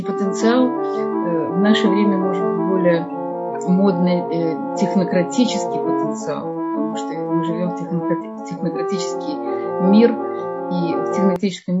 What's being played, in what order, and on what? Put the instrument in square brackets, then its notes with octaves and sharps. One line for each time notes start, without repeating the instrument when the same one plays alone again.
[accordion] G4
A3
E4
D3
G4
A3
E4
D3
G4
A3
E4
D3
G4
A3
E4
D3
C#4
F3
A#3
C#3
C#4
F3
A#3
C#3
C#4
F3
A#3
C#3
C#4
F3
A#3
C#3
E4
A3
C#4
E3
E4
A3
C#4
E3
E4
A3
C#4
E3
E4
A3
C#4
E3
G4
F3
C#4
A#2
G4
F3
C#4
A#2
G4
F3
C#4
A#2
G4
F3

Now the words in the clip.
потенциал э, в наше время может быть более модный э, технократический потенциал, потому что мы живем в технократический мир, и в технократическом